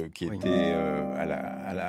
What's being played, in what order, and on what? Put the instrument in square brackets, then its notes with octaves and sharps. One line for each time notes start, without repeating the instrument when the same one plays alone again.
[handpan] G3 C4 F4 D5 D#5